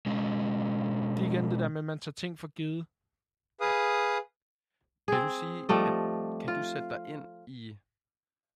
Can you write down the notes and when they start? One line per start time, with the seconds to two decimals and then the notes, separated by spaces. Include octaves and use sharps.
0.06 B2 G#3 C#4
3.61 G#4 B4 F5 D#6
5.08 C4 G#4
5.69 F3 G3 A3 D#5
6.48 F4